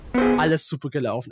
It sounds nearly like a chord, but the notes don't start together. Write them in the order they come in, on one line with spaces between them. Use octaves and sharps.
B3 C5 G#4